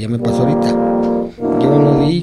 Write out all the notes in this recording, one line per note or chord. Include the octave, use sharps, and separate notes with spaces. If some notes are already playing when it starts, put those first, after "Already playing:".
F2 G3 A#3
F#2 B2 A#3 D4 E4